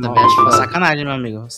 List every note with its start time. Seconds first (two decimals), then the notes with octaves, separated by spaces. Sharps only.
0.17 B5
0.24 C6
0.38 D6
0.53 E6